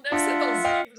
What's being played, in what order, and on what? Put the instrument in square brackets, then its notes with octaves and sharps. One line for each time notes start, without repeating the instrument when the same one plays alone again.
[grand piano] D4 [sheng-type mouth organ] F4 E5 F#5
[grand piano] D#5 F5 G5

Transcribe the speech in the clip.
deve ser tão simples